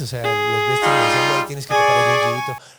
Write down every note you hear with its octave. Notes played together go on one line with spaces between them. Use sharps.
G#4
G3 D#4 F4
G#4 D5 G#5 C#6